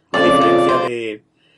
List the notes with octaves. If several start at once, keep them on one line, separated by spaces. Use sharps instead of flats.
F2 C#3 F3 D5
D5
C5